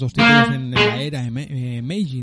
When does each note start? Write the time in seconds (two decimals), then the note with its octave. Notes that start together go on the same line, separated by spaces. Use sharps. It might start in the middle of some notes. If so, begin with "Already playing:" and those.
0.19 A#3
0.76 G#3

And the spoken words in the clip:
dos títulos en, la era Meiji,